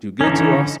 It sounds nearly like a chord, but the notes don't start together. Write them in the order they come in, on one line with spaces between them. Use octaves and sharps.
C#4 D#4 E3 D3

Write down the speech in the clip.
do good to us,